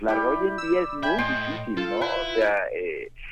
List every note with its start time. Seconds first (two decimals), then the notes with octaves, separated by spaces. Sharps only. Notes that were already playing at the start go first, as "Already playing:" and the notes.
0.09 G3 E4 G4
0.58 E6
1.03 E5 G5 G#5 B5
1.18 A2 D#5 G5 C6
1.77 F4 A4
2.01 E4 B4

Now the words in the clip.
larga. Hoy en día es muy difícil, ¿no? O sea, eh,